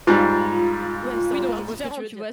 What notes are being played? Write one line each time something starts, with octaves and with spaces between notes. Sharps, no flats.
G#2 G3 F4